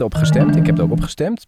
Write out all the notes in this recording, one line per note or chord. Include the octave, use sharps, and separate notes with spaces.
D#3
D3
G#3
D4
E3